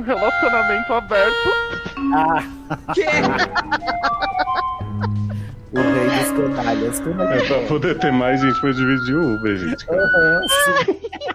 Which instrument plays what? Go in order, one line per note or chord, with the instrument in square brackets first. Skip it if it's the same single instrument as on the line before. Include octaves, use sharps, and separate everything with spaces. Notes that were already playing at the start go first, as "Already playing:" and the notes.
[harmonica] F5 G5
[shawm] A#4
[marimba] C#4
[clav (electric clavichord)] G2 C3 [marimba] F3 G3 A3
[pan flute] G#5
D#4
F5
D6
G5
F#5
C6
[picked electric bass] G#2
[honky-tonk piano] C#4 D#4 C5 D5 G#6
[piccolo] F#5
E6
F6
F#6
G7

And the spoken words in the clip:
relacionamento aberto. Ah, Que? O rei dos canalhas. Como é que É pra é? poder ter mais gente pra dividir o Uber, gente.